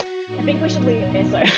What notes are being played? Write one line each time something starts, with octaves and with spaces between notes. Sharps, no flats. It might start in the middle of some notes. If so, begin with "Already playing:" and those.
Already playing: F#4
A2 F#3 D#4
E2 B2 F#3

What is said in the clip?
I think we should leave it there so